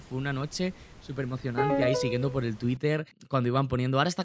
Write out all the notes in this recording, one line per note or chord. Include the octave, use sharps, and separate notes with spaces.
G#4
C#4
D#5
B4